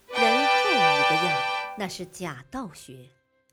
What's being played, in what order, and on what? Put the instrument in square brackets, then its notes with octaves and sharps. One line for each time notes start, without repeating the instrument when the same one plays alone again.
[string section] B4 D5 G5 A5